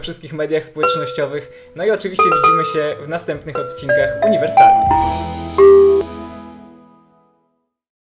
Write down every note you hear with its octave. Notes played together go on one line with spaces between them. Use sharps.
B4
A4
B4
A4
B4
D5
E5
G5
E4
G4